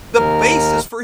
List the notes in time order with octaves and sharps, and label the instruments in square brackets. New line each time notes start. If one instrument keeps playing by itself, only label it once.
[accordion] D#2 A#4 F6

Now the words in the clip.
the basis for